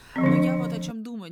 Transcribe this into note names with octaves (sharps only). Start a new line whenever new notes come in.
D3 D#3 F3 C4 D4